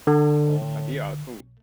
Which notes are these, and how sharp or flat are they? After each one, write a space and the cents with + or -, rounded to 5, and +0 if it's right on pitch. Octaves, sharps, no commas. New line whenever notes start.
D3 +20
D3 +20